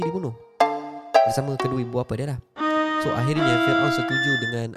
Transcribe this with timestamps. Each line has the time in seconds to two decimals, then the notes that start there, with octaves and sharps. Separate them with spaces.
0.02 A#4
0.60 D3 F5 A5
1.14 C#5 E5 G5
1.60 F#4
2.57 D#4 D#5
3.36 E4 F5
4.10 A6